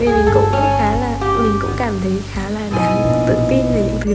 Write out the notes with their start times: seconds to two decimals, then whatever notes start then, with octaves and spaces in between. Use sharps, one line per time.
0.06 G#4
0.27 A4
0.53 C#4
1.21 G4
2.71 B2 D#4 E4 D#5 G#5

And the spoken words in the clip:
vì mình cũng khá là, mình cũng cảm thấy khá là đáng tự tin về những thứ